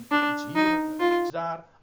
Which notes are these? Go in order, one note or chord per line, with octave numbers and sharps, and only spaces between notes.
D4
D#4
F4